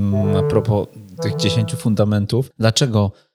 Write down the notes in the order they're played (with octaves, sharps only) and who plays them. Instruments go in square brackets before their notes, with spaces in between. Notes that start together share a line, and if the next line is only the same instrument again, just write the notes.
[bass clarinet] C3
D3
E3
D3
E3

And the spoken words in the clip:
a propos tych 10 fundamentów, dlaczego